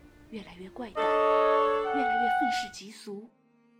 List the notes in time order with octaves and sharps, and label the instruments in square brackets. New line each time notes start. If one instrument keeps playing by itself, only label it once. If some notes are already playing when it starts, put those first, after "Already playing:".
[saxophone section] D4 A4 [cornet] C#5 [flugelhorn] D#5
[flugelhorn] F#5 [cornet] G5